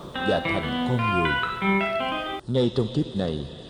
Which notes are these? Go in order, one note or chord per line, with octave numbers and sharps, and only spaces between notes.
C4
E3
B3
F4
B4
E6
G3
E5
C4
D#4
G4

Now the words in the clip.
và thành con người. Ngay trong kiếp này,